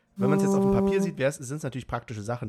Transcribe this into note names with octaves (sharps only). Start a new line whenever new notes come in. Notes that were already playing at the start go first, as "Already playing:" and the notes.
G3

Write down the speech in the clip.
wenn man es jetzt auf dem Papier sieht, sind es natürlich praktische Sachen.